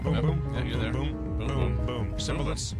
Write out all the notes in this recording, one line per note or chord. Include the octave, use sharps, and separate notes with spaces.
E3
D#3
C#3 G#4
C#4
D#3
D#3
D#3
A3
A3
G#4
B2 B3
D#4
D#5
D#5
D#4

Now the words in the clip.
Boom, Yep. boom. Yeah, Boom, you're boom, boom. Boom, boom. Semblance.